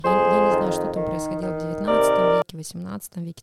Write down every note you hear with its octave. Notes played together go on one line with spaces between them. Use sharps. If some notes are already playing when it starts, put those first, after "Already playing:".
F2 G#4 C5
D#3
D#3
D#3
C3 A#4 D5